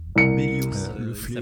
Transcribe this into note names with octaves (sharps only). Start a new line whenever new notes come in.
C2 C#7